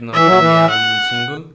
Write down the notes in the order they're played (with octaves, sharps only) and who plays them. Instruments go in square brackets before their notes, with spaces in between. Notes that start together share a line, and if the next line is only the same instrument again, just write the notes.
[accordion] E3 [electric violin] E5
[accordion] F#3
E3
[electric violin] F#5